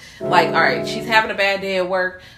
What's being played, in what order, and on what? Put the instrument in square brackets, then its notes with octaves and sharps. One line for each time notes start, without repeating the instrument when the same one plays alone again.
[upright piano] D3 F3 F#3 [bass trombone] G#3 [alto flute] E5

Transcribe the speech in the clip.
Like, all right, she's having a bad day at work.